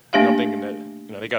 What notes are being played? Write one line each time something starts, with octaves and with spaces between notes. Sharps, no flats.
A3 A#3 D4 G4 E5 F5